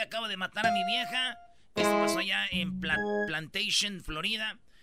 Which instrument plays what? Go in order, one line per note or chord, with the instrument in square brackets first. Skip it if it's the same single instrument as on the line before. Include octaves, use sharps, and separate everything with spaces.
[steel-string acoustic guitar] F5
[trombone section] G#3 [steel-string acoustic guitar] E4 C5
[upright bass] C2 F#3
[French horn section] G#2 G#3 [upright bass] D#4 [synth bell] G#6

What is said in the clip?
Acabo de matar a mi vieja. Esto pasó allá en Plantation, Florida.